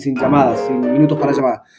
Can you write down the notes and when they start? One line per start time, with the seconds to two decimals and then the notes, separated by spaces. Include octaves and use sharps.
0.16 D#1 E2 E4 F6 D#7
0.49 G#4 A#4 C5 C#5 F5
0.82 D#4 G4 D5
1.17 B3 D#4 E4 F#4 G#4 A4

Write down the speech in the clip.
sin llamadas, sin minutos para llamar.